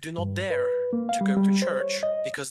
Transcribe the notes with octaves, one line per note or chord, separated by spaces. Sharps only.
G2
B4
A#3
F5
G3
G3
C5
C#5
D#5